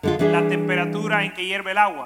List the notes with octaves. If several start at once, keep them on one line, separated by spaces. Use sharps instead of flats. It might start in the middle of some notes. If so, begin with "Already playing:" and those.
D3 G#3 F4
E3 G3 D4 G#4 E5